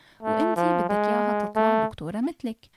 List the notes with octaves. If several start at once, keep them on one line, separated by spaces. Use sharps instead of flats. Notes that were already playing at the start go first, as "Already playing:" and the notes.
A3
F3
G#3
A3